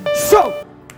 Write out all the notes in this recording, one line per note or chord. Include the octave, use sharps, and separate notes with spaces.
D5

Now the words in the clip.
Show!